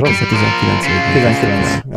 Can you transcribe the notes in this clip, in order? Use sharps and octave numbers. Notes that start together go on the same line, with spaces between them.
G3
F3 A#4
C#3 F4